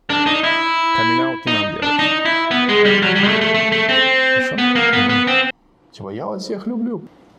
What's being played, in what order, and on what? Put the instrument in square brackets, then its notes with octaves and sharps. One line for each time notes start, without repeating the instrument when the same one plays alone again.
[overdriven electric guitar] D4
D#4
E4
D#4
D4
D#4
E4
B3
G#3
G3
F#3
G3
G#3
A3
A3
A3
A3
C4
B3
A#3
B3
B3
C4